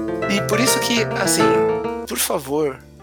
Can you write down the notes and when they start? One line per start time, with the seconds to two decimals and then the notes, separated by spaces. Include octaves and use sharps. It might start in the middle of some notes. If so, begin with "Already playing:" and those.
Already playing: A2
0.08 F3
0.22 C3 E5
0.37 C3
0.52 C3 D5
0.67 C3 A#4
0.82 A#3
0.97 C3
1.11 A#3
1.25 E3
1.39 A2 A4
1.54 A2
1.69 A#3
1.84 A#3